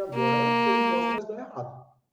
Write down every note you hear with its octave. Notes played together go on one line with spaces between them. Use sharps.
A#3